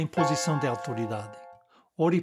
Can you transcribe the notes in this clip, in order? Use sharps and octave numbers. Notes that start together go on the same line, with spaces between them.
C5 F5 G#5 A5 C#6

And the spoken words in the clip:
em posição de autoridade. Ore